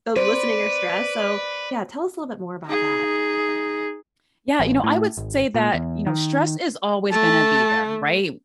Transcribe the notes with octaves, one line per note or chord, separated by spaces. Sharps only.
B4 C5 D5
D#4 G#4
A1
A2
G#1
A#2
E2
D#3
A3 A5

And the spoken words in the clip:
Those listening are stressed. So yeah tell us a little bit more about that yeah, you know, I would say that, you know, stress is always going to be there, right?